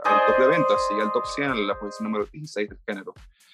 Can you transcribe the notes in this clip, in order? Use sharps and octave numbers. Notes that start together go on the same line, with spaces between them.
G#4 C5 D5 D#5